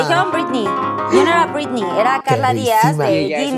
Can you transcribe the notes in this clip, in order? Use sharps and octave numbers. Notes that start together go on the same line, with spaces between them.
G#3 D#4
C#3 F4
C#3
G#3 C#4
C4
G#2 C#4
G#2 D#4
G#2 F4
F#3 A#4
C3
C3
F3
C4
G#3 C#4
D#4